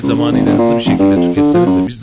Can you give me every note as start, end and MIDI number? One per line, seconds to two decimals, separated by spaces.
0.03 0.15 37
0.17 0.32 50
0.32 0.42 32
0.46 0.54 31
0.59 0.78 46
0.86 0.94 29
0.99 1.14 43
1.17 1.31 41
1.37 1.52 50
1.54 1.66 53
1.67 1.83 42